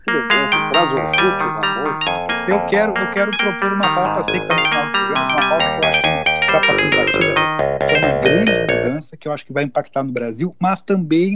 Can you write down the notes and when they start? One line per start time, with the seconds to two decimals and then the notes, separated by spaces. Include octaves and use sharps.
0.08 A#3
0.30 G#3 F5
0.52 D#3 G5
0.74 D#3 A#5
0.97 D#2
1.14 G5
1.18 G3 G#5
1.41 D#3
1.63 G3 A#5
1.86 D#3
2.01 A#5
2.07 F2 G#5
2.29 A#3 G#5
2.51 F2
2.74 F2
2.96 A#3
3.17 A#3
3.33 G#5
3.39 A#3 G5
3.62 G3
3.83 D#3 A#5
4.05 G#2
4.28 G#1 G#5
4.50 D#3 D#5
4.58 F5
4.65 G5
4.72 A#3 G#5
4.94 G3 A#5
5.15 C3 G#5
5.30 G5
5.38 G3 G#5
5.60 D#2 A#5
5.83 D#2 G#5
5.94 G5
6.04 D#2 G#5
6.26 D#2 G5
6.42 A#4
6.48 G3 C5
6.63 A#4
6.71 G1
6.78 G#4
6.92 G1 A#4
7.07 C5
7.14 G1
7.21 C#5
7.36 D#3 D#5
7.59 C#2
7.81 C#2
7.89 A#4
7.95 C5
8.03 C#2
8.25 A#1 D#5
8.47 A#1 D#5
8.69 A#1 C#5